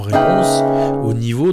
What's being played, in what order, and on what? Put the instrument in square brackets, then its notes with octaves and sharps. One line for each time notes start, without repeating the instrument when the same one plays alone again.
[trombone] C#3 [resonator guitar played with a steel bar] A#3 D#4 B4 [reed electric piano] D#5 G5 [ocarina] E5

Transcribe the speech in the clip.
réponse au niveau